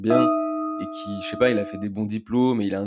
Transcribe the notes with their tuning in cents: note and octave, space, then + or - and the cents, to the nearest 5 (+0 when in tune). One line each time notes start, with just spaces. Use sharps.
D#4 +0 E5 +0 D#6 +0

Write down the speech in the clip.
bien et qui, je sais pas, il a fait des bons diplômes et il a un